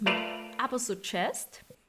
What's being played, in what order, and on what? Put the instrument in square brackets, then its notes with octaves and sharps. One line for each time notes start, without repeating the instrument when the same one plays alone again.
[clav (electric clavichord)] A3 F4 A#4 B4 D5 F5